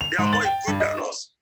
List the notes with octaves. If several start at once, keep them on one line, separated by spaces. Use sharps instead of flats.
F7
G#2
A6
G5
G2
D#5